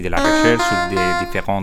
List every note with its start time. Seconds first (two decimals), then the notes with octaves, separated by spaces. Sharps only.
0.17 C#4
0.24 D#4
0.59 F4
0.96 F4